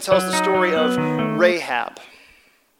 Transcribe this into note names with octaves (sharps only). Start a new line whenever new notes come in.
F#3 C#5
D#4
F#3
B3
D#3
A3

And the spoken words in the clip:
tells the story of Rahab.